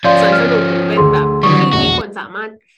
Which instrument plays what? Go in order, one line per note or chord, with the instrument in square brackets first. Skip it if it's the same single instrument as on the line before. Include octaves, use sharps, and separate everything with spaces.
[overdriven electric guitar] F3 C#4 [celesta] D5 F5 C6 [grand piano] G6
[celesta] F6
[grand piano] D2 A4 [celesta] G#4 C6
[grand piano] D3 E3 D#6 [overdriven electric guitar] F#3 G3 [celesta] C#6
[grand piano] E1 A#1 [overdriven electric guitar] F#4